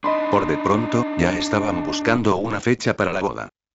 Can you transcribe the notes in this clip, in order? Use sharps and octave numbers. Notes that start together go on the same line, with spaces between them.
D4 D#4 D#5 B5 C6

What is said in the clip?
Por de pronto, ya estaban buscando una fecha para la boda.